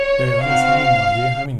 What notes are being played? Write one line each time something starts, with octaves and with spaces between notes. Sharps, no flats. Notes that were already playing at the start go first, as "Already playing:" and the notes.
Already playing: C#5
C4 D#4 F#4 F5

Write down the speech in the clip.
دقیقا از همین ناحیه همین